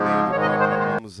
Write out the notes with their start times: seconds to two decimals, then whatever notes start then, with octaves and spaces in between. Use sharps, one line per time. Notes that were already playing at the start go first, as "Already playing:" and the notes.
Already playing: G#2 F3 G#3
0.32 G#2 D#3 G#3 C#5
0.42 D#5
0.51 C#5
0.60 C5
0.70 C#5
0.79 C5